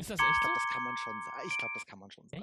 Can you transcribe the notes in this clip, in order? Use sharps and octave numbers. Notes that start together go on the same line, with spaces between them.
A#5 C6 D6 G#6 C#7 G7
D7